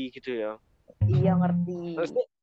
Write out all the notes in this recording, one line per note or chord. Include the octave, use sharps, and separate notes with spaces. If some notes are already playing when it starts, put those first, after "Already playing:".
G#2
C#3
F3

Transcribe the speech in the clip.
gitu ya? Iya ngerti. Maksudnya